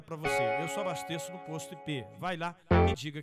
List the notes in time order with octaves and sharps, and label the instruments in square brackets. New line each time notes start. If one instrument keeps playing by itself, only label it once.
[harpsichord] C#4 G#4 F#5
[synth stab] F2 [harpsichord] A3 G4